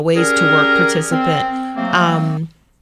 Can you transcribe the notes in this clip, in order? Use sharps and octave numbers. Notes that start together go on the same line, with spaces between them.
G3 C#4 G#4 A#4
C4
C3 F#3 A3 A#3 C4